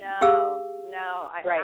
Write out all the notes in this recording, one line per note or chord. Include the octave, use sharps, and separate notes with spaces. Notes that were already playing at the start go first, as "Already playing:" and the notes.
G4 G#4 F5 E6